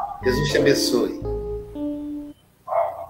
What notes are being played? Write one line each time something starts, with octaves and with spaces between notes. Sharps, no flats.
G1 G#3 B5 A#6
C4 D4 E4 F4 A4 C5
A1 G#4
D4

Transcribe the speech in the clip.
Jesus te abençoe.